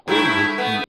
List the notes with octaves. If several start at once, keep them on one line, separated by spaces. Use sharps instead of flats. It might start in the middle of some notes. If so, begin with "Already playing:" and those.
G2 A3 E4
A3 B3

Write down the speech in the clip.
coisas que